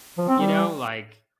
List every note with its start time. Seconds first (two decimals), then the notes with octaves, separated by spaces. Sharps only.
0.18 F3
0.29 C4
0.39 G3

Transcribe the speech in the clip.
You know, like